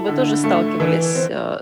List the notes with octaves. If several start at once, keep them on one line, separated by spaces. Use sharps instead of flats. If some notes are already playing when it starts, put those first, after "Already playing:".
Already playing: E4 A4
D3
A3
E3
C4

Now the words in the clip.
вы тоже сталкивались э,